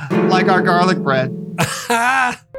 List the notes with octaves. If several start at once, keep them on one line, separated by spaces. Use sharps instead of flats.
E3 F#3 G#3 A3 F4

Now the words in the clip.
like our garlic bread.